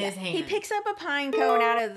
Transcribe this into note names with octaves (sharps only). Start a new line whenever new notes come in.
A4
F5
D6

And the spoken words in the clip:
yeah. his hand. He picks up a pine cone out of